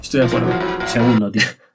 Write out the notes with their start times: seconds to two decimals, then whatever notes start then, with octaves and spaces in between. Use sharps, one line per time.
0.21 A2 F3
0.31 A2
0.35 E3
0.44 F#3
0.48 A2 F3
0.60 G#2 F#3
0.80 A2
0.99 A#2 F3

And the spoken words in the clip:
Estoy de acuerdo. Segundo, tío.